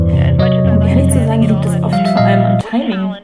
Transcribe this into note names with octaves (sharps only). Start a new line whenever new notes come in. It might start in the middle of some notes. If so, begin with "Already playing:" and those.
Already playing: E2 G2 E3 C5 D5
C3
F#3 C#5 D#5
F2
F2
C#3
F3
F3
G3 F5
E5
A#2 D#5 F5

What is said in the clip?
as much as I'd Um ehrlich to zu sein, I liegt es oft do vor allem am Timing.